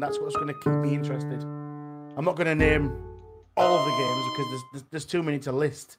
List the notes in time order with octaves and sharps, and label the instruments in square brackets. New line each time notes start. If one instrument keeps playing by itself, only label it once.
[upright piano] G#4
D#6
D3
[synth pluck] G#1 F2 [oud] F#4 G#4 A4
[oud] D#4 F#4 B4 [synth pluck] D#5 E5 [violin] C6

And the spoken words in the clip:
That's what's going to keep me interested. I'm not going to name all the games because there's there's, there's too many to list.